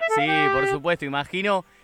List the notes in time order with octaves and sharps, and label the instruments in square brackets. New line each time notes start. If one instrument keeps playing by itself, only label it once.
[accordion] E5
A4
F5
G4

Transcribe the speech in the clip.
Sí, por supuesto, imagino.